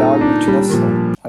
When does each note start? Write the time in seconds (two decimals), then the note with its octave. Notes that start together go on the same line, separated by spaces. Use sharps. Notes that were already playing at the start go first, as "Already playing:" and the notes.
Already playing: A#2 G3 D#4 A4
0.21 D4
0.48 G3
0.69 D#3
0.73 A#2 F3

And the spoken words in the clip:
aglutinação. A